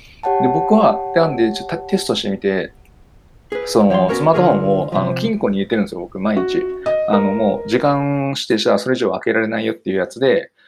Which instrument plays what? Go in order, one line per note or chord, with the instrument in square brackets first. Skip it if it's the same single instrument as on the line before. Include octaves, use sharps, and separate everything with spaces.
[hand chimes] G4 C#5 F#5 G5 A5
[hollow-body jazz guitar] G#4 B4
F3 C#5 A#5 C6
B3 C#4 F#4 A#4 C#5
D3 F4 G#4 A#4 C#5
C3 F3
[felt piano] F#4
D#5
A#4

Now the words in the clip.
で、僕は、なんで、ちょっとテストしてみて、そのスマートフォンをあの金庫に入れてるんですよ、僕、毎日。あの、もう時間指定したらそれ以上開けられないよっていうやつで